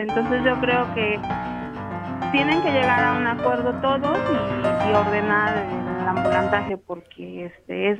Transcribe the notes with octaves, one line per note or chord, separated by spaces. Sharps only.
D3 G5
D#2
D#3
C3
F3
G2
B1
B2
G5
B1 G#5
B2
D3
G2
F3
C3
F3 G5
D3 G#5
D3 G#5
G2
F3 G5
D3 F5
B1
B2
D5
C3 D#5
F2
B1
B2
D#3 D5
G#2 C5
D5
C2
B2
F3 D#5
G2 G5
F3 G#5
G2
D#3
G2
F5
B1 G5
B2
F3
G#2
C3 F5
D#5
F2 F5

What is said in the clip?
Entonces yo creo que tienen que llegar a un acuerdo todos y, y ordenar el ambulantaje porque este es